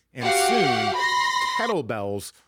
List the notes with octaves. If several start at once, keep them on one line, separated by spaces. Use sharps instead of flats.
F#4 G4 F5 F#5
B5 C6 A#6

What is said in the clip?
And soon, kettlebells